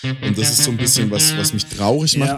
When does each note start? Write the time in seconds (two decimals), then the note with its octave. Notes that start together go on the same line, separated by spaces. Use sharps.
0.04 C3
0.23 C3
0.42 D3
0.60 D3
0.79 C3
0.96 C3
1.16 D#3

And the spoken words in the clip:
Und das ist so ein bisschen was, was mich traurig macht ja.